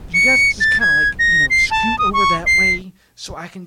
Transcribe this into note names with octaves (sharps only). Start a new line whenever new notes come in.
C#7
A6
G#6
A#6
C7
A5
D#6
C#6
C7